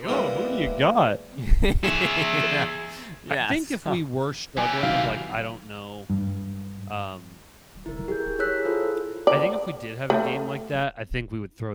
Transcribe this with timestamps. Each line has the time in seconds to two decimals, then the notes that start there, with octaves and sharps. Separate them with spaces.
0.08 B1 G#2 E3 G3 G#3 A#3
1.84 G#4 E5
4.58 E3 G4 G#5
4.83 C3 D#3 F#3 F5 F6 B6
6.10 G2
7.86 E4 A#4
8.08 G4 G#4 A#4 G6
8.39 E4 G#4 C#5 E6 F#6 B6
8.65 E4 F4 A4 C5
9.27 D5
10.10 A3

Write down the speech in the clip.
Like well, oh, who do you got? you know, yeah, I think if we were struggling of like I don't know, um, I think if we did have a game like that, I think we would throw